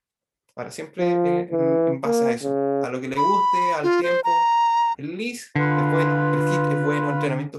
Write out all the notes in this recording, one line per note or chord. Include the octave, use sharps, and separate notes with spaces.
F3
E3
A#3
C#3
B5
F4
C5
A#5
D3 F4 B4